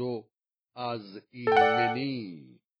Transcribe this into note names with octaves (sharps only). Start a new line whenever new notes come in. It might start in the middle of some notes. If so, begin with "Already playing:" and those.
A4 D5 F#5 G5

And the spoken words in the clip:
و از ایمنی